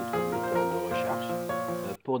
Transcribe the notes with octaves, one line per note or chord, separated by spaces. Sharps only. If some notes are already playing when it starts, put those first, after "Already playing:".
Already playing: A#2
F3 G#4
A#2 A#4
C5
F3 A#4
F3
A#2 C5
A#2
F3
A#2 C#5
F3